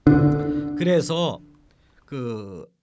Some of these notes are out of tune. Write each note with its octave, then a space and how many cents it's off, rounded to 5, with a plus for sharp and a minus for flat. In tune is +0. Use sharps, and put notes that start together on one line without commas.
D3 +0 D4 +10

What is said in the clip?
그래서 그